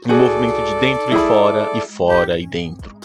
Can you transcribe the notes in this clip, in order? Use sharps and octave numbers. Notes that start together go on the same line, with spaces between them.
F#4 G#4 A4 D5
E4 G#4 B5
G4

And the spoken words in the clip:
em um movimento de dentro e fora, e fora e dentro.